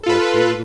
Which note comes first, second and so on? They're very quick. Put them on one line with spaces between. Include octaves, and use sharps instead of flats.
A4 F4 B4